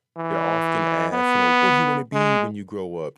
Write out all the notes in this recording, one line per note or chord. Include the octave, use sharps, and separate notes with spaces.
E3
B3
G#3